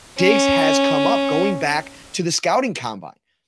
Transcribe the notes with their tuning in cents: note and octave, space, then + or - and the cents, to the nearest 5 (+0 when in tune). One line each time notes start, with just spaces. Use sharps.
C#4 -5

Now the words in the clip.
Diggs has come up going back to the scouting combine.